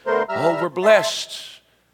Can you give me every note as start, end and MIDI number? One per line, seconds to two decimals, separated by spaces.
0.07 0.23 50
0.07 0.23 57
0.07 0.23 59
0.07 0.23 70
0.07 0.23 72
0.07 0.23 84
0.29 0.64 55
0.29 0.64 76
0.29 0.64 82
0.29 0.64 88
0.29 0.64 89
0.83 1.08 76
0.83 1.08 81
0.83 1.08 84